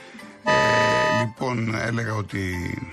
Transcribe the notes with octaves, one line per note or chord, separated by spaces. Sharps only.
D#5 A5 B5